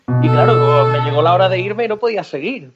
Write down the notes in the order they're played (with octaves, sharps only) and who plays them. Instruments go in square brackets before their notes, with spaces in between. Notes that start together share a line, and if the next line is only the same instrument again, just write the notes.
[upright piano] B2
[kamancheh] A4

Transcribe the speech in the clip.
y claro, me llegó la hora de irme y no podía seguir.